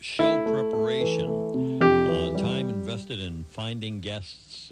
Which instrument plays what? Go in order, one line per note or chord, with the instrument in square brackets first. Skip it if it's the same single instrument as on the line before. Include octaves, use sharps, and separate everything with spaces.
[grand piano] A3 [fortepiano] E4
[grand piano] A3
A3
E3
A3
C3
[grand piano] F2 [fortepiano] G4
[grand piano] E3
G3